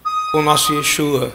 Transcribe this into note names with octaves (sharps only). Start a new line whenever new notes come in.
D#6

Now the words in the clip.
Com o nosso Yeshua.